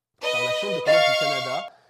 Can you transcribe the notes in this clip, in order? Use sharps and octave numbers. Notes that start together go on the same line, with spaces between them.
B4 D#5
D#5 F5 C#6